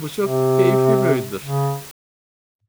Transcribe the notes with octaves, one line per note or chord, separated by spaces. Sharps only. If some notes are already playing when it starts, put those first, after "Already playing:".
C3
C#3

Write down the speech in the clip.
Bu çok keyifli bir oyundur.